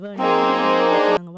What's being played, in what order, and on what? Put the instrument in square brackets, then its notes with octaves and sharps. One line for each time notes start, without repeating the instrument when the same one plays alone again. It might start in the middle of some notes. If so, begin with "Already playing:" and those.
[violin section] A#3 D#4 G#4 C5 [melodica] C4
[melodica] D4